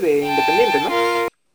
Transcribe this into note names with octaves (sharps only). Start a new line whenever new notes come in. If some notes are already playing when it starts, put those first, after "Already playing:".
G5 A5
F4 A#4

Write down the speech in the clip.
de independiente, ¿no?